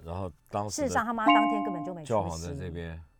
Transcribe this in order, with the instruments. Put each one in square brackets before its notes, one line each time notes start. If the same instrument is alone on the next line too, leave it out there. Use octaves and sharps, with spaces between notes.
[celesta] D4 F5 C6 C#7 F7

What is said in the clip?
然后当事实上他妈当天根本就没教皇在这边，